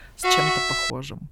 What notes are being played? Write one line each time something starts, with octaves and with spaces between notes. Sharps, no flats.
F#4 E5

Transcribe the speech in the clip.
с чем-то похожим.